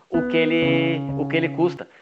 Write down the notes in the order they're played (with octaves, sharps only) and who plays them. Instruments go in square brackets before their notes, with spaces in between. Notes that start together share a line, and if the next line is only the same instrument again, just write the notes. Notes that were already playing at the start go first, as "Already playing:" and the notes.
[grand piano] B3
C#3
C#3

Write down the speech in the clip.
o que ele, o que ele custa.